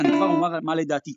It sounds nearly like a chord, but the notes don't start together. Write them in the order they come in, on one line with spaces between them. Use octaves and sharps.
F4 D4 E4